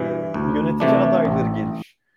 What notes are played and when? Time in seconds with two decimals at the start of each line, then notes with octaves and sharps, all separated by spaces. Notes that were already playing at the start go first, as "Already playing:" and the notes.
Already playing: G2 E3
0.34 D2
0.80 C3 E3 A3 D4
1.25 A1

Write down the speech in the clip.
yönetici adayları gelir.